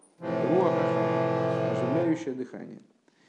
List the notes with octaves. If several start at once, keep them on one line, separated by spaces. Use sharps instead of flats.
A2 C3 E3 F3